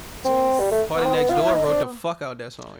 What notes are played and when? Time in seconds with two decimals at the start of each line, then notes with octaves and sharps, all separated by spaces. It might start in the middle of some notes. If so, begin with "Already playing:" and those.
0.25 C4
0.60 G3
0.71 A3
0.95 B3
1.05 C4
1.15 B3
1.30 F4
1.41 E4
1.53 D#4
1.65 D4